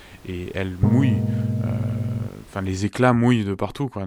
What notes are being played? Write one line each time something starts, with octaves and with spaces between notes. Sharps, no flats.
G#2 B2 G#3 A#3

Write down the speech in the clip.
et elle mouille. Euh, enfin, les éclats mouillent de partout, quoi.